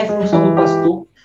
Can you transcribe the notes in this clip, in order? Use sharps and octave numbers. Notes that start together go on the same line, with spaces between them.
G#3
E3
G4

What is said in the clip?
é a função do pastor.